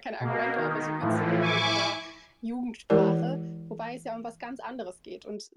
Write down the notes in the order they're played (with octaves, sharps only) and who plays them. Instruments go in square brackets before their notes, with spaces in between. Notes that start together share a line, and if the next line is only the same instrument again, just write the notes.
[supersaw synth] B2 A#3
D#3
A2 E3 F3
E4 G#5 C#6 D6
[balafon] E3 G#3 E4 G4 A#4 D5